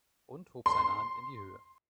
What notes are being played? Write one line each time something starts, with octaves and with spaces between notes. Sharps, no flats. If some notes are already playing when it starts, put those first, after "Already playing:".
C6